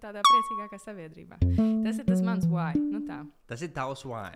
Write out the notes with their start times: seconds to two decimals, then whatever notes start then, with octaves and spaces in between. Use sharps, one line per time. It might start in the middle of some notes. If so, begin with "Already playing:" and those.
0.25 C#6
1.42 F2
1.58 A3
2.08 F#3
2.43 E3
2.75 D4